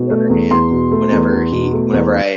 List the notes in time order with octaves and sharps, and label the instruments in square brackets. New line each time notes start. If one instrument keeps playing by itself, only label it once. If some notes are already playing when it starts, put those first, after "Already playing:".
Already playing: [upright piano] B2
A3
E2
E2 C6
B2
A3
E2
E2
B2
A3
E2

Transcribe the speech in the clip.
the other hand, whenever he, whenever I